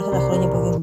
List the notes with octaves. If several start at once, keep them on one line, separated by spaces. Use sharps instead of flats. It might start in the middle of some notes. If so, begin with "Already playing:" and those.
Already playing: G3 A#4 D5
C2 C5
C2 A#4
A#2